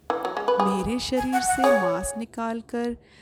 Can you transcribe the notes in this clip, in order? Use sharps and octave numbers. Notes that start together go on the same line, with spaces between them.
E3
F#3
G#3
B4
G#4
G#5
F#5
F#5
G#4 C#5